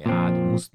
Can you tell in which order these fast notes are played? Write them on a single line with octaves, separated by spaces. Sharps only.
A#2 C4 F3